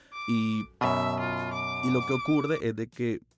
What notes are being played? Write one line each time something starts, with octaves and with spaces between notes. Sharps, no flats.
D6
F#2 B2 E5
F4
D6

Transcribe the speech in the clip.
Y, y lo que ocurre es de que